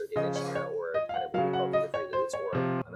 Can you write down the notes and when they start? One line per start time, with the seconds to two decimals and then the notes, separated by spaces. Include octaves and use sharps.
0.16 C#3 F3 D#5
0.36 C#5
0.55 C#5
0.94 D#5
1.09 F5
1.14 F#5
1.34 F#3 F5
1.38 C#3
1.53 F#5
1.73 D#5
1.94 C#5
2.13 C5
2.33 C#5
2.53 C3 F3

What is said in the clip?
or a data engineer or kind of what we call delivery leads or an mm-hmm.